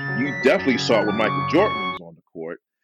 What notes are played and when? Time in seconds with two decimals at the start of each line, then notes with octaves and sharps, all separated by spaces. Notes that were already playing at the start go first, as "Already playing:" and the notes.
Already playing: C#3 A6
0.08 F#3
0.25 F#3 B6
0.41 F#3
0.58 F#2 A6
0.74 C#3 G#6
0.90 F#3 F#6
1.07 F#2 D6
1.24 C#3 C#6
1.40 F#2
1.56 F#2 C#6
1.74 F#3